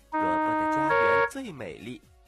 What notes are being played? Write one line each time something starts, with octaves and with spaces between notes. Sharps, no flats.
D#4
A#4 C#5